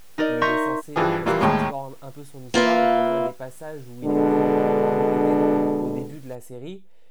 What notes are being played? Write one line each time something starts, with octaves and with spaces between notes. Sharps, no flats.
D#4 A#4 D5 D#5
D#5 E5 A#5 C6 C#6 G6
G2 E3 F3 G#4
A#2 E3 G3 A#3
D#2 A2 G#3
A#3 F4 B4 E5
B2 D3 G#3 D4 A4